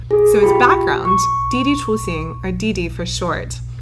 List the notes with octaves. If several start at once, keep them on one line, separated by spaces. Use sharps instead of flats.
G#4
F4 G4 B5
C#6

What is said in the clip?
So, as background, Didi Chuxing, or Didi for short,